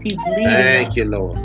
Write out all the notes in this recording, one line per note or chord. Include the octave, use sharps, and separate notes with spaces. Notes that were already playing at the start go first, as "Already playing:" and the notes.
A#5
F5
E5